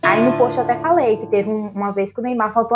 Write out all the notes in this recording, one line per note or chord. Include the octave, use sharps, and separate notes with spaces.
A2 D3 F4 E5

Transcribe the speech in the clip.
Aí no post eu até falei que teve um, uma vez que o Neymar faltou